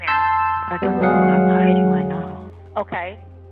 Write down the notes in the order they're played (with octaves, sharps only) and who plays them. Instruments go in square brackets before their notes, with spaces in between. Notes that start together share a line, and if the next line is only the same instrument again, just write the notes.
[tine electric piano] A5 C6 E6 G6
G3 B3
F#3 G#3 G#4 F5 F#5